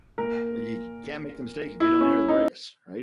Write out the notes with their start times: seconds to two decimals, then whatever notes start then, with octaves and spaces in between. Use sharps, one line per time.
0.18 A#2 A#3 A#4
1.80 E4
2.01 C#4
2.28 D#4